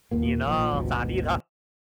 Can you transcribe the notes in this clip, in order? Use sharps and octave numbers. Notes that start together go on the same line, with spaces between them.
D#2 A#2 A#3
A#1 C#3 F3
G#1 D2 B2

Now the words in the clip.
你能咋地他？